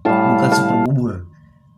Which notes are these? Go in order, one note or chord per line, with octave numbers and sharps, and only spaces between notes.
A2 G3 F5 A5
F5 A5